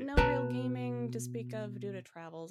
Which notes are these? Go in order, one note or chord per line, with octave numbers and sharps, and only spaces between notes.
B2 B4 A5 A#5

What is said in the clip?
no real gaming to speak of due to travels